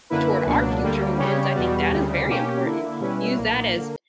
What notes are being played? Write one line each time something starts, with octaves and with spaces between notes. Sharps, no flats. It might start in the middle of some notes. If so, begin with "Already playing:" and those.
F#2 D3 A#3 E4 B4
C#2 B2 F#3 A#3 D4
D2 D3 G3 A#3
C#3 G3 C#4 G4 C#5
E2 B2 G3 B3 F#4
D2 C#3 G3
B2 A#3 C#4 G4
D3 A#3 E4
B2 G3 C#4 E4 B4
B1 A#2 A#3
D3 A#3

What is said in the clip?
toward our future wins. I think that is very important. Use that as